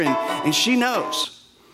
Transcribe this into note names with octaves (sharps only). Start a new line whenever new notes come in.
D4 E4 F#4 A4
D4 F#4 B5
D3 D#3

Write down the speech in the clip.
And, and she knows